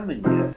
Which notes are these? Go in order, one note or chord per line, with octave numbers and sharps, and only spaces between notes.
C3 F3 C4 D#4